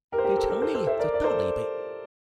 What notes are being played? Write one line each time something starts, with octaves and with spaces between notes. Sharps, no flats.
G4 A#4
C5
G4 A#4
A4
G4 A#4
A4 C5
A4 C5
C5 E5
A#4 D5
D5
A4 C5